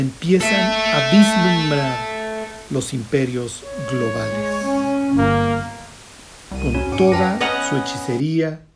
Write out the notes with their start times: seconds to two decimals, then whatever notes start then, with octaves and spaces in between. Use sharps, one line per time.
0.41 A4 E5
3.64 C#5
4.31 G#3
4.66 C#4
5.18 G1 A#3
6.51 C2 G3 D#7
6.74 D#2 C#4 F#4
6.92 G#2 C#4 D6 C#7 D#7
7.12 F#2 B4 F5 G5 A5 A#5 A#6
7.40 B3 C#4 D#5 F#5 A#5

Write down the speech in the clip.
empiezan a vislumbrar los imperios globales. Con toda su hechicería,